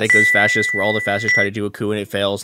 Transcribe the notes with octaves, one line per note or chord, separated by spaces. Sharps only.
B6
B6